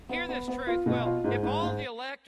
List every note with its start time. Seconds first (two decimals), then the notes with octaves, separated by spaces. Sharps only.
0.09 B3
0.29 B3
0.48 B3
0.67 F4
0.86 B2
1.05 F4
1.24 G#2
1.43 G#2
1.62 G#2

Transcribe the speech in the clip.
hear this truth well, if all the elect